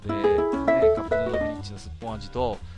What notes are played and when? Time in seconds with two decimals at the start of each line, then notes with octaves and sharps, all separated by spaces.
0.09 E4
0.24 G#4
0.38 E4
0.53 C#4
0.67 E4 E5
0.82 A4
0.97 E4
1.11 B4 E5
1.26 F#4
1.34 D#5
1.41 D4